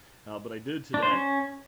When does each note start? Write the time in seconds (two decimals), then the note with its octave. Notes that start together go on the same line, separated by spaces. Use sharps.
0.94 D4
1.03 C5
1.11 C#4